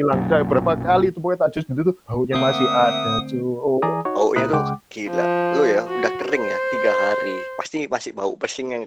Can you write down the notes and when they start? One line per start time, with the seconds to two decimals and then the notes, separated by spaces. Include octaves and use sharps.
0.13 B1 F#2 A#2
2.32 D2 A#3 C4 E5 F#5 D#6
3.82 E3 G#4 D5 G#5 A#5 D#6
4.05 D#4 F#4 C#5
4.36 C#2 A#2 E4 A#4 D#6 F#6
4.53 C#2 G#3 F#5 G5 D6
5.11 F3
5.87 F#4
6.30 C5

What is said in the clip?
hilang. Kayak berapa kali itu pokoknya tak cuci itu tuh baunya masih ada, Cuk. baunya tuh gila lu ya udah kering ya tiga hari pasti masih bau pesing yang